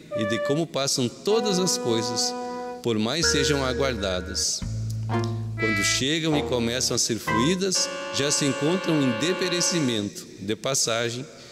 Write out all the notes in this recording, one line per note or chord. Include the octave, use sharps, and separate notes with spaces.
D5
B3 B4
D#2 A#4 F6 F#6 G#6
A1
A2 A#3 F4
E4
E2 A#2
D#2 C5 B5
F3 C#4 D4 C5 C#5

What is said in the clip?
e de como passam todas as coisas, por mais sejam aguardadas. Quando chegam e começam a ser fluídas, já se encontram em deperecimento, de passagem,